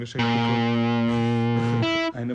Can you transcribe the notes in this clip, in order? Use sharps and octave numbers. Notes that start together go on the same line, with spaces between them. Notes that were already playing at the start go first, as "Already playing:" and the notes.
A#2
E4